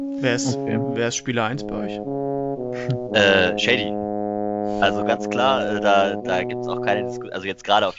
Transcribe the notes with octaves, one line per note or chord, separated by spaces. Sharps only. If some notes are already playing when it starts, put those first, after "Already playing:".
Already playing: C#4
C#3
G#2
C#3
B2
G#2
G#2
G#2
B2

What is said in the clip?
Wer ist, okay. wer ist Spieler 1 bei euch? Äh, Shady. Also ganz klar, äh, da, da gibt es auch keine Diskussion, also jetzt gerade auf